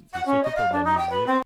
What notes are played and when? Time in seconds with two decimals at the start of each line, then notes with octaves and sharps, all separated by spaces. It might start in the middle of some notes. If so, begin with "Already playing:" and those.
0.13 F#5
0.26 C#4
0.43 D#5
0.55 F5
0.72 D4
0.84 D#4
0.97 G5
1.09 B4
1.26 C4